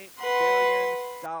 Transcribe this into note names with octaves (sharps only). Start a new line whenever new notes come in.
B4 F#5 C6